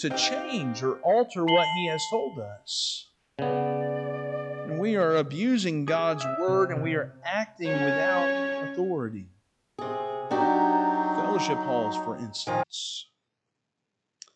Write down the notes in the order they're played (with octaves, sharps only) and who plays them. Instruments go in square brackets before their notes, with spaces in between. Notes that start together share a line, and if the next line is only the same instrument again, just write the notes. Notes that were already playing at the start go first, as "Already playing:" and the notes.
[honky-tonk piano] C4 F5 G5 [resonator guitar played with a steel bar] D#4 G4
[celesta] A5 C7 F#7 G7
[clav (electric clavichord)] C#3 B3 [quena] D5
[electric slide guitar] G#4
E5
C3
C3
[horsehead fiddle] C#4 C#5
[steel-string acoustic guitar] C3 G#4
[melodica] F#3 D#4 [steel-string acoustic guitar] D4 F#4 G4
[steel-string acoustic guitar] D#3 F3 A#5 [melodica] G#5